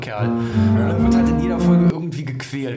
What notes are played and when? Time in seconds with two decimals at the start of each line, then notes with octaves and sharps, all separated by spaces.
0.18 A#2
0.48 G2 A3
0.95 C#2 A#3
1.54 E3 F3